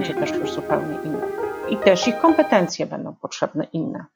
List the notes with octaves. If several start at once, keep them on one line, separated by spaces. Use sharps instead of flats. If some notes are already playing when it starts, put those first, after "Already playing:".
Already playing: F2 G#3 G4
F4
D#4
F4
G#4
G4
G#4
G4
A#4
G#4
C5
D#5
G5
G5